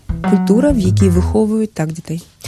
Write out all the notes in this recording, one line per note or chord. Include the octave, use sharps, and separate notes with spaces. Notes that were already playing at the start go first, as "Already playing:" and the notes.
E3
F#3
E3
G#2
F#2
E2